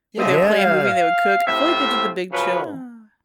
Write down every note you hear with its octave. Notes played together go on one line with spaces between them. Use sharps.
G2 D3 C4 D#5 E5
F5
A2 C3 A3 C4 F4 E5
C#3 F3 F#3 C#4 B4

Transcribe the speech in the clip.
Where they would play a movie and they would cook. I feel like they did the Big Chill Oh,